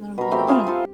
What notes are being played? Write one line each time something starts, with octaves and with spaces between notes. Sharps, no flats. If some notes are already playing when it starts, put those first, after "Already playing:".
B2 A#4
A3 C4 G4 G5
F4 G#4 F5
F4 A4 C5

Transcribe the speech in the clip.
なるほど。うん。